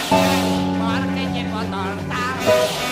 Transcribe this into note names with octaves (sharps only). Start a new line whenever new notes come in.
F#2 A5
B4 D#5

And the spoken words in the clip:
porque llevo torta.